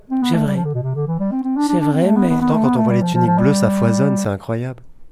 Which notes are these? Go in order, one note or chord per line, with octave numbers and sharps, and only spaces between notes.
C4
B3
A3
G3
F3
D3
B2
C3
D3
E3
G3
C4
C4
D4
D4
D4
C4
A3
B3
B3
B3
A3
B3
A3
G3
F3
F3
F3
G3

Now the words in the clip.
C'est vrai. C'est vrai, mais... Pourtant, quand on voit les tuniques bleues, ça foisonne, c'est incroyable.